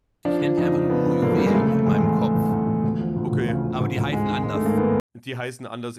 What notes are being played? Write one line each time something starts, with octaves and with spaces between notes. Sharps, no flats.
F3 D4
F3
F2 D#4
F2
F3 B3
F2
D3 A#3
F#3
F2 G3
G#3
C#3 A3
C#3
E2 G#3
E2
E2
E2
E2
E2
D2
F3
D2
D2
C#3
C#3
D2
D2
G#2 G#3
D#3
G#2 G#3
A3
G#2 A#3
D#3 B3